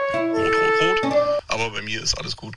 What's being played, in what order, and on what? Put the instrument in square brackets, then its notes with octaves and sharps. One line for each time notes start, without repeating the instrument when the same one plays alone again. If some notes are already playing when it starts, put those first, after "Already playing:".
Already playing: [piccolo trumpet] C#5
[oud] E4
[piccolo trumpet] A4
[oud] C#4
D4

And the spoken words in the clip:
Rot, rot, rot. Aber bei mir ist alles gut.